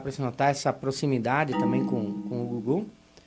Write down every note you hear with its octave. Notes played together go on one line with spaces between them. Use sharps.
G3 G#3 D#4 E4 B4 A#5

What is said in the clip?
para se notar essa proximidade também com, com o Gugu,